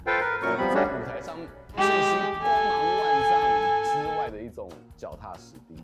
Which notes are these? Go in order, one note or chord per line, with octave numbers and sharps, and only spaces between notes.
F4 A4 B4 C5 F5 G5
A#4 B4
F#2 A#2 F#3 A#4 C#6
F3 G3 B3 C4 B5
G3 A3 C#4 D4 F#4
G#3 G4
A4 G#5